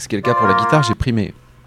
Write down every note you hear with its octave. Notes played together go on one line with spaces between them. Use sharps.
F4 D5
C5
A#3 A#4
F4 A#4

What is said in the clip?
Ce qui est le cas pour la guitare. J'ai pris mes,